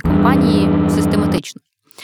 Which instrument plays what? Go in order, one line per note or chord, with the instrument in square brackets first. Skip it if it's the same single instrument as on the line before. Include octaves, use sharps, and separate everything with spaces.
[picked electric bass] E2 G2